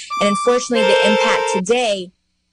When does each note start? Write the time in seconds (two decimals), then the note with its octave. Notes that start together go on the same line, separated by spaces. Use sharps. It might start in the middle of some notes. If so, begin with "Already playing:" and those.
0.10 D6
0.74 A4 A#4 C5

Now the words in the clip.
And unfortunately, the impact today